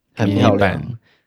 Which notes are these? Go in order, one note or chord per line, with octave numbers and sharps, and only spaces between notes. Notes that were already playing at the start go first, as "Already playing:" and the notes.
D4
C4